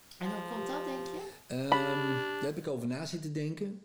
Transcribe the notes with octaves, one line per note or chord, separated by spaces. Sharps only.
F3
G4
D4 G4 B5